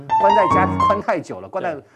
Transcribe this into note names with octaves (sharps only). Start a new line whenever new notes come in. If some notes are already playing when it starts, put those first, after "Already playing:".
A5
A5
A#5
C6
F#2 D#3 C#6
C6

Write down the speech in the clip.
关在家里 关太久了，关在